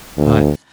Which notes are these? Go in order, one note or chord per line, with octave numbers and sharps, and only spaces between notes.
D2